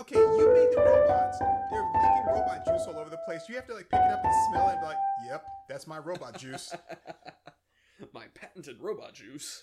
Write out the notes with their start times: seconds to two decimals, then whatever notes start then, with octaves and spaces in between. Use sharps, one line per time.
0.15 A4
0.39 A4
0.46 B4
0.77 D5
0.85 C5
0.93 D5
1.09 F#5
1.41 G5
1.72 A5
1.94 A5
2.03 G5
2.27 E5
2.35 F#5
2.67 E5
3.93 F#5
4.24 A5
4.55 G5